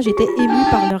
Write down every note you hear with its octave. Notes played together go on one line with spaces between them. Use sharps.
G#4
G4
F4
D#4
D4 G4
D#4